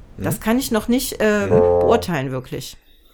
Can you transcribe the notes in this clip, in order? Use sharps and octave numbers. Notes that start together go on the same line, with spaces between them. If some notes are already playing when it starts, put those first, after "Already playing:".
F2